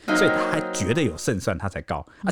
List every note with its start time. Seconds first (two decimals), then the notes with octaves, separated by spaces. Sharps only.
0.08 F#3 A#3 C4 D#4 D#5